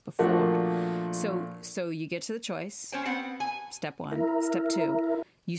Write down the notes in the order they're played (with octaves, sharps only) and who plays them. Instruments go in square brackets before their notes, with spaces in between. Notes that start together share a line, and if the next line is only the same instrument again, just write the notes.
[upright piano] A#2 F3 A3 A#3 D4 F#4
[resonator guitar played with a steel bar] C#4 C5 G5
B3 C4 F#5
G#5
[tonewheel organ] E4 A#4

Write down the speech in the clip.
before. So so you get to the choice, step 1, step 2, you